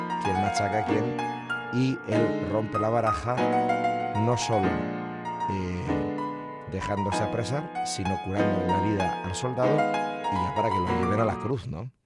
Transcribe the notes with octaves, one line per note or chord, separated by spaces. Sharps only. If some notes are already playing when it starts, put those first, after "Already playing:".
Already playing: F3 A#3 D#4 B5
A#5
G#5
F#5
F5
F5
F#5
B2 A#3 D4
G#5
F6
D3 G#3 D#4
D#6
D#6
A#2 F#3 B3 D#4 G#5
F#5
F5
F5
F#5
A#5
A#5
G#5
F#5
A#2 F3 G#3 D4
A#5
A#5
D3 G#3 B3 D4
B5
B5
A#5
F3 B3 D#4 G#5
F#5
G#5
F3 B3 D#4
A#5
G#5
D#3 G#3 B3 D#4
F5
G#5
A#5
B5
A#5
B5
A#2 F#3 A#3 B5
D6
D#6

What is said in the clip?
quién machaca a quién, y Él rompe la baraja no solo eh, dejándose apresar, sino curándole la herida al soldado y ya para que lo lleven a la cruz, ¿no?